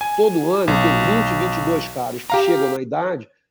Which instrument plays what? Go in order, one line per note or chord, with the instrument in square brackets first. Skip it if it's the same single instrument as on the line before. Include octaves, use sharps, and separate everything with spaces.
[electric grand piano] G#5
B1
G4 F5 A#5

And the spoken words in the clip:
todo ano e ter 20, 22 caras que chegam na idade